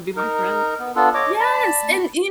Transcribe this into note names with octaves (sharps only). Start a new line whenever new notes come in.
D#4 A#4
B3
B3 D4 F4 A4
C#5 D#5 D6
D5 A5 B5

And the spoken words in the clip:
to be my friend. Yes and you